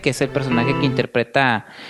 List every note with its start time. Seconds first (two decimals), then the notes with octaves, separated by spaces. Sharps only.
0.17 C3 A4
0.51 E3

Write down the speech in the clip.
que es el personaje que interpreta.